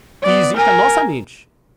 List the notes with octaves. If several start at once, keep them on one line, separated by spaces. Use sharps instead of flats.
B3 D5
A#4 G#5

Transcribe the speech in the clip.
e existe a nossa mente